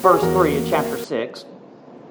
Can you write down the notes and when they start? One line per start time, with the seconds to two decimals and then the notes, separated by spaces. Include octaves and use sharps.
0.04 F#4
0.13 G#4
0.22 E2 F#4 A#4
0.48 A#3
0.73 A#3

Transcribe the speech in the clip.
verse 3 of chapter 6.